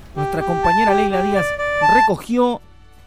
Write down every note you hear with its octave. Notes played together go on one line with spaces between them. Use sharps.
G4
G4
A5
G4
G4
D5
D5
A5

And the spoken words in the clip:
nuestra compañera Leila Díaz recogió